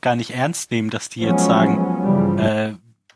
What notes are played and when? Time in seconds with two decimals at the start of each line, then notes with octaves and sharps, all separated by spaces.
1.21 F3 F#3 G#3 B3 C#4
2.03 G2 C#3 E3 F3 G3